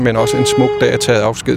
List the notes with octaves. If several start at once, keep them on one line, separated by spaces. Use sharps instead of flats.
G#4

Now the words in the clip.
men også en smuk dag at tage afsked